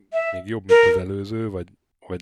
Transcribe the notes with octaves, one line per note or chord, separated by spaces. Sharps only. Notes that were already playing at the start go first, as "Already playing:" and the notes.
E5
A#4